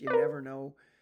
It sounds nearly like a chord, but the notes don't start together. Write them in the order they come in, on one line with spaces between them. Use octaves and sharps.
D5 B4 A#4